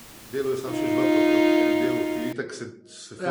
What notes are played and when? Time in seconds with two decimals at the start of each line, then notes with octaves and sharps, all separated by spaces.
0.70 D#4 F4